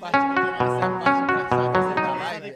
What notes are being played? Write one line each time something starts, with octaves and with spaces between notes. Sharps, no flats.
C#4
F#4
B2
F#3
C#4
F#4
B2
F#3
D#4